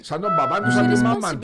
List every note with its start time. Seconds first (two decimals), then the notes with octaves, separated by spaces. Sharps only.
0.24 E5
0.63 B2 F#5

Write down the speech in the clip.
σαν τον παπά του, σαν Και τη μάμα του.